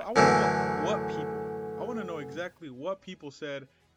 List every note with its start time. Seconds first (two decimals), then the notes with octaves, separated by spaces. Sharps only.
0.16 F#2 A2 D3 E3